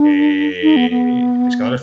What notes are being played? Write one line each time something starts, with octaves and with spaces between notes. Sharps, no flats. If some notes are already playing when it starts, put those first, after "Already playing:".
Already playing: D4
D#4
B3
B3